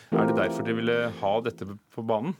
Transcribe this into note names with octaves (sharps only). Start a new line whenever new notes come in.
E3 A3 C4 F4 G4 A#4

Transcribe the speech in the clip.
Er det derfor dere ville ha dette på banen?